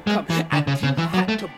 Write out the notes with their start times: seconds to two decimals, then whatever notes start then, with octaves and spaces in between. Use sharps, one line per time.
0.07 G#3
0.30 E3
0.53 D3
0.67 C#3
0.83 C#3
0.98 E3
1.14 F#3
1.28 A3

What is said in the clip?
come and you had to